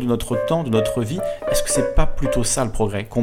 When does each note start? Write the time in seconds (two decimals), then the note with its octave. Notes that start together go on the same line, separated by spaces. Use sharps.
0.33 C5 D5
0.75 C#5 D#5
1.18 D5 E5
1.42 D#5
1.47 C5 D5
1.70 D5
1.75 B4 C#5
2.25 C5 D5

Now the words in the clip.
de notre temps, de notre vie Est-ce que c'est pas plutôt ça le progrès Qu'on